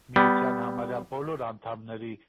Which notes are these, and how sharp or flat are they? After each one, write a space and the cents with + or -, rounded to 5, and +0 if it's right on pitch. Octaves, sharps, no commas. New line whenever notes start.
G3 +0 B3 +20